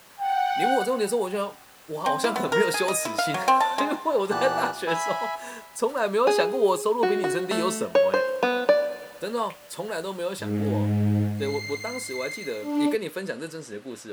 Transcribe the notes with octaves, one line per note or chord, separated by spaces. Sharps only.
F#5 G5
C4
E4
B3
A#4
G#4
D#5
E4
F5
F#3
C4
A5
G#3
A#2 E3 B3 G4 A5 F#6
E5 G#5 B5
G#4
F#4
F#4
A3
C#5
C5
B3
D5
G#2
C7
D4